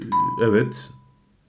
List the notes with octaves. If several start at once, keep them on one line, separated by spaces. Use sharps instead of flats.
B5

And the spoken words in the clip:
evet.